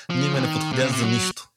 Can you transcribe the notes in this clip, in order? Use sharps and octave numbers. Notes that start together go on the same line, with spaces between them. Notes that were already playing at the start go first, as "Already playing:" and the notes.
F3
C#3
D#3
C3
C#3
C3
F#3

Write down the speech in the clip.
ним е неподходящ за нищо.